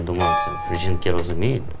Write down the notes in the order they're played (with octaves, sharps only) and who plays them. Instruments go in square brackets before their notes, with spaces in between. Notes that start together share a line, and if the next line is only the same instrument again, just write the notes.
[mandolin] D5 G#5 D6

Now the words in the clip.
думаю, це жінки розуміють